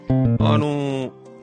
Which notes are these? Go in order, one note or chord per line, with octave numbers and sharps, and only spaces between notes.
C3
A#2
A2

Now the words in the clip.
あのー